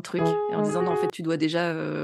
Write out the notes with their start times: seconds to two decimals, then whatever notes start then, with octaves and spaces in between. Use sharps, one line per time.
0.18 E3 G#4
0.56 G#3
0.69 G#4
0.80 F#4
0.91 G#4